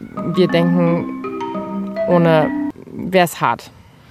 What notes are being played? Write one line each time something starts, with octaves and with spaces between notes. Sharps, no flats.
G3
C#6
C4
E4
G4
A#5
G3
E5
C4
D4